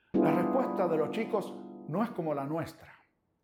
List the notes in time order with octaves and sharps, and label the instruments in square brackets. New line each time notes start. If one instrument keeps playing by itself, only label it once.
[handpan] G3 B3 D4 E4 F4 G#4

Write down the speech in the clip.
la respuesta de los chicos no es como la nuestra.